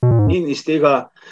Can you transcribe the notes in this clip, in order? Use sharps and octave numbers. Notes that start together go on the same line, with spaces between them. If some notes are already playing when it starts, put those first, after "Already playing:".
B2
A#2
G#2
F#2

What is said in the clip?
In iz tega